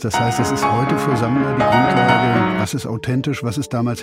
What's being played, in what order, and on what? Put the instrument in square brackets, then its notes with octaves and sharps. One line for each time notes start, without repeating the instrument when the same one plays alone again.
[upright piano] C#2 F#5 A#5
C#3 G#3
C#2 G#5 C#6
C#3 G#3
D#2
C#3 G#3
C#2 D#5 G#5
F#5 A#5
C#3 F#3
F#5 A#5
A#1 F#5 A#5
G#2 F#3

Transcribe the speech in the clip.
Das heißt, das ist heute für Sammler die Grundlage, was ist authentisch, was ist damals